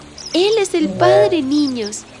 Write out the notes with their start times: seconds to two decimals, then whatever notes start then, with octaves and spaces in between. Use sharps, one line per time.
0.83 G3
0.88 F#3
0.94 B2